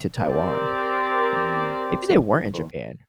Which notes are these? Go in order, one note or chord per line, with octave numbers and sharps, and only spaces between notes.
C4 G4 A#4 D5